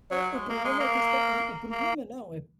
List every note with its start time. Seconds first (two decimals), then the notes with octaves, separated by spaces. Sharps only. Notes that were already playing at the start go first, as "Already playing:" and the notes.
0.11 F#3
0.34 G#3
0.49 A#3
0.64 G#3
0.80 A#3
1.71 A#3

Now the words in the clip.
O problema é que os, o problema não, é,